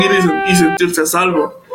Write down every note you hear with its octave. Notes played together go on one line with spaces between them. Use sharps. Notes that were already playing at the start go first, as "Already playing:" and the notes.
Already playing: F#4
G4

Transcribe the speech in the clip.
ir y, sentirse a salvo.